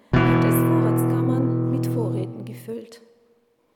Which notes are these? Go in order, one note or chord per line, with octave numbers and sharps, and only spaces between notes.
B2 E3